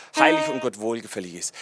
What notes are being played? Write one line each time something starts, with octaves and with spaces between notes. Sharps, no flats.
D#4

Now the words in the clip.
heilig und Gott wohlgefällig ist.